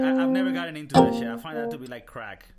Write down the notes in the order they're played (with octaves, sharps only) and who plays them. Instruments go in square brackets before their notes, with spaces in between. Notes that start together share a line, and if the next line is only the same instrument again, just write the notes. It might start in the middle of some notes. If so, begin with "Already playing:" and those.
Already playing: [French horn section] C4
[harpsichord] F3 C4 G4 A#4 [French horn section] A#3
[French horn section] A#3